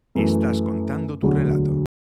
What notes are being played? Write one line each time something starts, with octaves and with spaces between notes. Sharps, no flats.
F#2 E3 A3
E1 D2 D3 F#3